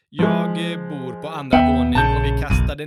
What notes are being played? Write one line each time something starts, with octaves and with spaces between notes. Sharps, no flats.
F3 G#3
D#2 B3 E5 G5
A#1 C#3 A5 G6
F#1 B1 D#7